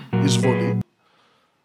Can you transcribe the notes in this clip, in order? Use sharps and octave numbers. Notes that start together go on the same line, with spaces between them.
A#2 F#3 F#4 A#4
G#4 B4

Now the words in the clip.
εισβολή.